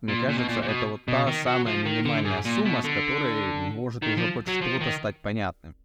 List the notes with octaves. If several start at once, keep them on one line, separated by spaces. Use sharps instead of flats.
A#2
A#2
B2
A#2
A#2
B2
B2
D#3
F#3
F3
D#3
D3
G#2
A#2
B2
D3
D#3
F3
F#3
F3
D#3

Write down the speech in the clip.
мне кажется, это вот та самая минимальная сумма, с которой может уже хоть что-то стать понятным.